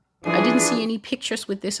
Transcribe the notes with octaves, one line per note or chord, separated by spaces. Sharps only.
E3 F3 D4 G#4